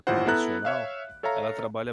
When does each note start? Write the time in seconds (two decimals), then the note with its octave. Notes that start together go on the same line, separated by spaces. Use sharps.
0.07 A1 D#2 E4 F4 C5 F#5
0.27 B3 E4 A4 A#5 F#6
0.65 C#5 E5 F5
1.23 A4 C#5 E5 F5 A#5